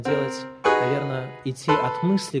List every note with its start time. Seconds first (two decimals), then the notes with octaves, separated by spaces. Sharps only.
0.05 C4 A#4
0.64 D#4 F#4 G#4 B4 G#5 C#6
1.68 A4 B4 A5 B5 C6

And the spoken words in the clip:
делать, наверное, идти от мысли